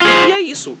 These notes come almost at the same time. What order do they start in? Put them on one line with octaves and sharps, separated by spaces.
F4 G#4 C5